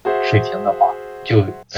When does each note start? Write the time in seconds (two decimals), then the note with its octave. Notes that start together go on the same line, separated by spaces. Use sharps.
0.05 F#4 G#4 C5 E5